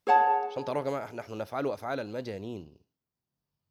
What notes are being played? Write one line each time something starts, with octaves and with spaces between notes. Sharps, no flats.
G#4 C#5 F#5 A5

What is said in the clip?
عشان تعرفوا يا جماعة نحن نفعل أفعال المجانين.